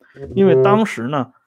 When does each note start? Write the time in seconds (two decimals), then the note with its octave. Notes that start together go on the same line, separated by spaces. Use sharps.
0.17 C#3
0.25 E2
0.33 B2
0.40 C3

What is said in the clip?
因为当时呢。